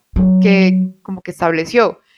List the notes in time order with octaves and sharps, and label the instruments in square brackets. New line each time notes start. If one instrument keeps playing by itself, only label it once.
[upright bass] F#3